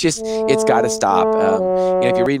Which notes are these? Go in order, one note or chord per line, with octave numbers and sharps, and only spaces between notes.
A3
A3
F#3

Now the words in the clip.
just it's got to stop. Um, you know, if you read